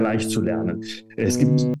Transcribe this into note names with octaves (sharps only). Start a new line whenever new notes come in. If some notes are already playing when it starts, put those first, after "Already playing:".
Already playing: A2
B2